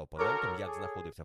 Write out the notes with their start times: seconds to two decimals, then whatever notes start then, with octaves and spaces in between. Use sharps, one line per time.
0.19 B1 F#4 A4 A#4 C#5 D6
0.66 G#4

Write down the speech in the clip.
опонентом, як знаходився